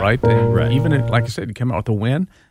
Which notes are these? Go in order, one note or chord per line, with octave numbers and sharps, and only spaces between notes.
A#2 A#4